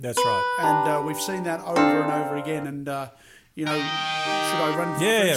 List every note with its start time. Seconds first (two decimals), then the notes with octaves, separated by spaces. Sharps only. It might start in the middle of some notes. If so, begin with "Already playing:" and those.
0.17 B4
0.63 D4 G4 A#5
1.76 C4 D4 A4 F5
3.67 A#4 D#5 G5
4.26 D#4 G4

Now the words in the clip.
That's right. And uh, we've seen that over and over again. And, uh, you know, should I run Yeah,